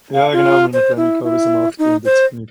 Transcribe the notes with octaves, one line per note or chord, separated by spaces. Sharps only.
F5
F4
C5
E4
E4
D#4
C5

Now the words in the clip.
Ja, genau, wir haben ein Training gehabt bis um 8 Uhr und jetzt bin ich